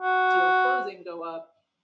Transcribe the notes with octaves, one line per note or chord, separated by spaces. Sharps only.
F#4